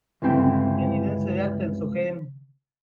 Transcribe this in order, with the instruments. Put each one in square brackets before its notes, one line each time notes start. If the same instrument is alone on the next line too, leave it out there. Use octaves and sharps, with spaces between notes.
[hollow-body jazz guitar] C#2 G2 D3 E3 C4 G5